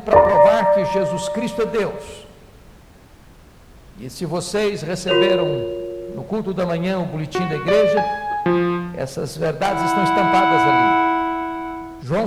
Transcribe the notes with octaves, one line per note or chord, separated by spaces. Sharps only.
D5 A#5
F4 F#4 A#4 C#5 F7
F#4
D5
G#5
F3
E4 F#5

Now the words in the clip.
para provar que Jesus Cristo é Deus. E se vocês receberam no culto da manhã o boletim da igreja, essas verdades estão estampadas ali. João